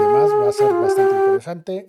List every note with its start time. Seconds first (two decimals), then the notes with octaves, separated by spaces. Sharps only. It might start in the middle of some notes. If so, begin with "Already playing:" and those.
Already playing: G#4
0.58 G#4
0.71 F4
0.84 G4
0.96 G4